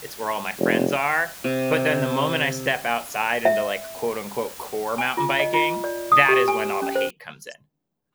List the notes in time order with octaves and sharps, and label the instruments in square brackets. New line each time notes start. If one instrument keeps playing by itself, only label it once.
[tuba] F1
[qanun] C3
[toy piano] E5
G#5
F4
D#5
F4
D5
D#6
G4
G#5
C#4
C5